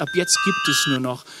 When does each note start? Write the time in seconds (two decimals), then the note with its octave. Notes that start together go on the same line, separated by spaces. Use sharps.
0.07 G6
0.33 D6 D#6 G6 D#7
0.64 F6 G#6 F#7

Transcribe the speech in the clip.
Ab jetzt gibt es nur noch